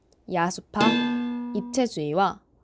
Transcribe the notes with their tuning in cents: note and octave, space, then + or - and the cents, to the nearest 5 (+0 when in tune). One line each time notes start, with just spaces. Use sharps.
B3 -35 C5 +0 A5 -20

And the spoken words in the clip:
야수파, 입체주의와